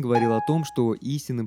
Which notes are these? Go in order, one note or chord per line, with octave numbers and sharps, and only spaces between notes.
G#5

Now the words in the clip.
говорил о том, что истинным